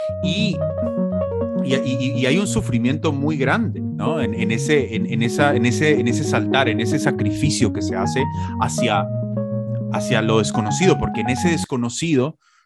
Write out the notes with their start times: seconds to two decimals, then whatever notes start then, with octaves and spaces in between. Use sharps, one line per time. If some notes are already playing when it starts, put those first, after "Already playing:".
Already playing: D#5
0.09 F#2
0.23 F#3
0.38 D#3
0.53 F#2 C#5
0.61 D#5
0.68 F#2 C#5
0.78 D#5
0.82 A#3 C#5
0.97 F#3
1.12 F#2 D#5
1.21 C#5
1.27 F#2 A#4
1.41 A#3 C#5
1.56 F#3
1.71 A#3 C#5
1.86 A#2
2.00 A#2
2.15 A#3
2.30 A#3
2.45 A#2
2.60 A#2
2.74 A#3
2.89 G#2
3.03 G#2
3.19 A#3
3.33 D#3
3.47 G#2
3.63 G#2
3.77 A#3
3.92 D#3
4.07 A#3 A#4
4.22 F#2
4.36 F#3
4.50 C#3
4.66 A#3
4.80 F#2
4.96 F#3
5.10 C#3
5.24 G#3 F#4
5.38 G#2 D#4
5.52 G#2 F#4
5.68 G#3
5.83 G#3 D#4
5.97 G#2 F#4
6.10 G#2 D#4
6.25 G#3 F#4
6.38 G#3 D#4
6.51 F#4
6.57 G#2
6.65 D#4
6.72 G#2
6.78 F#4
6.86 G#3
6.92 D#4
7.01 G#3 F#4
7.16 G#2 D#4
7.31 G#2
7.45 G#3
7.60 F#2 C#4
7.75 F#2 D#4
7.89 A#3 F#4
8.05 D#3 G#5
8.19 F#2 A#5
8.34 F#2
8.49 A#3
8.63 D#3
8.78 G#3 D#5
8.93 A#2
9.08 A#2
9.22 G#3
9.37 G#3 C#5
9.52 A#2
9.66 A#2
9.81 G#3
9.96 G#3 D#5
10.11 C#3
10.25 C#3
10.40 G#3
10.54 G#3 F#5
10.68 C#3 G#5
10.82 C#3 F#5
10.99 G#3
11.14 A#3 G#5
11.26 F#2 F#5
11.37 G#5
11.43 F#3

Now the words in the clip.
y, y, hay un sufrimiento muy grande, ¿no? En, ese, en, esa, en, ese, en ese saltar, en ese sacrificio que se hace hacia, hacia lo desconocido, porque en ese desconocido